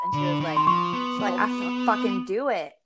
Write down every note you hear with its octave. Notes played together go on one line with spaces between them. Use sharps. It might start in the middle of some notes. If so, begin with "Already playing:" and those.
Already playing: B5
D3
D#3
C6
F3 C#6
B3
B3